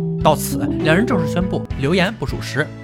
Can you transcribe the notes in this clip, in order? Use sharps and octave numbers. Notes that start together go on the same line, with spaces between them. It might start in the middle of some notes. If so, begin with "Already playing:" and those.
Already playing: E3 G4
C#2 C#3 G3
C#4
D4
C#2 B2 G3 E4
F#4
G4
A2 E3 A3 B4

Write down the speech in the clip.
到此，两人正式宣布留言不属实，